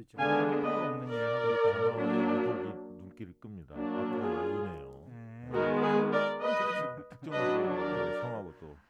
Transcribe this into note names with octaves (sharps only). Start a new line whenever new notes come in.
D3 G#3 B3 D4 F5 G#5
B4 D#5
A#4 D5
F#3 A#3 D4
F#3 A#3 D4
F4 G#4
D#3 G#3 B3 F#4 A#4
G#4 B4
A#4 D5
B4 D#5
F#3 D4 B4 D#5
A#4 D5